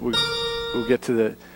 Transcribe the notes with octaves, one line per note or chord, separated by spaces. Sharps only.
A#4 D6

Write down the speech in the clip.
We, we'll get to the